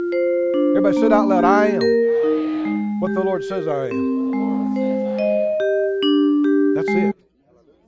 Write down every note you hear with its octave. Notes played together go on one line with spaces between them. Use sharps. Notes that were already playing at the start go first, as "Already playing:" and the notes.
Already playing: F4
C5
D4
A#3
G4
A#4
D#4
G#3
G4
A#4
C4
G#3
C5
D#5
G4
D4
G4
G#3